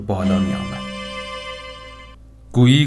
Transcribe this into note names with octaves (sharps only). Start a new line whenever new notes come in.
G3 C5 D5 C6